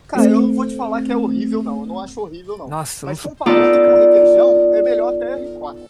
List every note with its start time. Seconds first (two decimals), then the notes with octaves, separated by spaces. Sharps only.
0.17 A3 C4
3.46 B3 D#4 F4 A4 D5